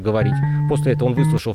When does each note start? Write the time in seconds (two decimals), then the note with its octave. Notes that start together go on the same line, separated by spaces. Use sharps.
0.21 C3
0.32 C#3
0.43 D3
1.17 D#3